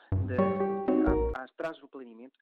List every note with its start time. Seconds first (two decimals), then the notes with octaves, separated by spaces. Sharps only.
0.12 G2
0.38 G3 G4 C#5 C#6
0.60 G4
0.88 C4 D#4 F#4 C#5
1.07 A#1 A#4